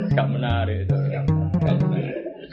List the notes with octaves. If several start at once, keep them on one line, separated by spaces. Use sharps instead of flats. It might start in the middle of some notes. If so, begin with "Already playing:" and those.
Already playing: F3 G#3
C#3
F#2
C#3
F#2 D#3
F3
D#3
C#3 F3
D#3 F#3